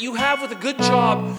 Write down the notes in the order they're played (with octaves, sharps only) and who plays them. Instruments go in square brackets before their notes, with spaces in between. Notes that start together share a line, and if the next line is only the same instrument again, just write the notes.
[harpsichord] F#5 C#6
[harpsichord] B1 [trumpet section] B3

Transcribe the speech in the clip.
you have with a good job